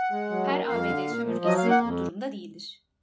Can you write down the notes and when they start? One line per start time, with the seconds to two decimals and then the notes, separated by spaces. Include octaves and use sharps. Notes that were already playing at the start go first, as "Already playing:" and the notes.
Already playing: F#5
0.12 G#3
0.31 F#3
0.49 A#3
0.68 F2 F5
0.87 D3
1.07 A#2
1.26 F3
1.45 F#3 D#5
1.58 F5
1.64 A#3
1.70 F#5
1.83 F2